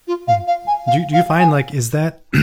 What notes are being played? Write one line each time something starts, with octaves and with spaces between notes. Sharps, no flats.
F4
F5
F5
G#5
F5
F5
G#5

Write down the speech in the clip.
mm-hmm. do do you find like is that